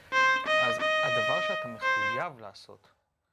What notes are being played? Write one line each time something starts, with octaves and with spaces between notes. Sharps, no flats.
C5
D#5
D#5
C5